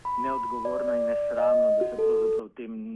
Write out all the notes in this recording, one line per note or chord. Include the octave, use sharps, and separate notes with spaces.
B5
D5
D5
D#5
F#4
A4